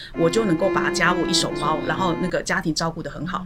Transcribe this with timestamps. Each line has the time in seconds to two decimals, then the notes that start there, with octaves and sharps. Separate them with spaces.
0.14 C3 F4
0.36 E3
0.59 F3 F4
0.74 G3
0.90 F3
1.05 G3 E4
1.16 F3
1.28 E3
1.39 D3
1.51 D3 F4
1.73 C3
1.96 B2 F4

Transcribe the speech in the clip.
我就能够把家务一手包，然后那个家庭照顾的很好。